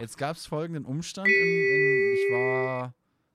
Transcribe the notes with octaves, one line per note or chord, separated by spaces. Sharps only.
G4 B6 C#7 D#7